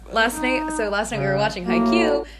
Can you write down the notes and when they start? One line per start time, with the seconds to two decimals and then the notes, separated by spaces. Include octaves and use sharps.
0.28 D#4
1.11 C#3
1.65 A2 A#3 F#4